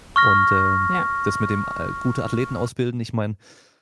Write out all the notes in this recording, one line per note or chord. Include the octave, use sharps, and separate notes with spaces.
C#6 F6 A#6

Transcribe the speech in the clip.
Und ähm, ja. das mit dem äh, gute Athleten ausbilden, ich meine,